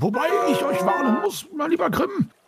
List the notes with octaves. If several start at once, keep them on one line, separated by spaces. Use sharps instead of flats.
B4
A#3
F#3
F4
A5
G#3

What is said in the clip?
Wobei ich euch warnen muss, mein lieber Grimm,